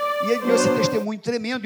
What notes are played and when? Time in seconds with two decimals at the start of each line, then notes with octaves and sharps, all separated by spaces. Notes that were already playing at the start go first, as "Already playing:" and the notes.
Already playing: D5
0.42 F#3 B3 D4 C5